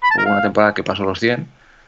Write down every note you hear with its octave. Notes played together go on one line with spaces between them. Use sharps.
B5
A5
A#4
F5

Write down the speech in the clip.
Hubo una temporada que pasó los 100,